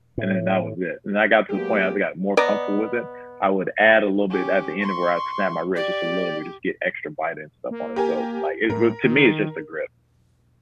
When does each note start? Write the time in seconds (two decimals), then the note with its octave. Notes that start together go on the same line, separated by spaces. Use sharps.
0.18 A2
1.49 F#3 G#3 A#3 B3 G4
2.37 B3 D5 D#5 A#5
4.31 C#4 G4
4.80 C6 C#6
5.76 G4 D5
7.71 A#3
7.96 G4 A#4 G#5
8.70 A2 A#4
9.04 D#3